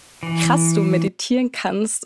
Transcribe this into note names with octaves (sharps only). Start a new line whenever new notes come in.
E3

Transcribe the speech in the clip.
krass du meditieren kannst.